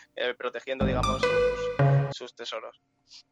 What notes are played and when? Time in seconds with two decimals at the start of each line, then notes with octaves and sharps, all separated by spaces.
0.81 G#1
1.03 D6
1.23 B4
1.79 C#3